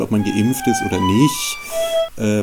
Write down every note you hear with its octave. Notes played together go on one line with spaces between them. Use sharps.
G#5
G5
B5
D6
E5